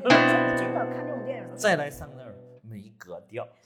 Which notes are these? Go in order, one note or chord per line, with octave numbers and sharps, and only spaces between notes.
B2 B3 C4 D4 E4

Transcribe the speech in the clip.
你真真 的看这种电影的时候再来三个字儿，没格调。